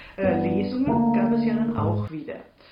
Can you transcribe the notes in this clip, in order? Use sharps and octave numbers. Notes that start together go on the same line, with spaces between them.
G2 B3
D3 A3 A#3
G#2